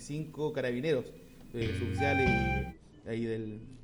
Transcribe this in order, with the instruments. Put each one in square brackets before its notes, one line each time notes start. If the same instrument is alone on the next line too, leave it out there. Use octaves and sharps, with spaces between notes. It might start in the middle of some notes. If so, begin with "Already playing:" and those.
[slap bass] F#2 A#2
[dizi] G5
[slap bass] C2 F3 G3